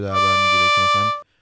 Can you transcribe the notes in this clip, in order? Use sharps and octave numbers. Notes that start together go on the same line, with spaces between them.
D5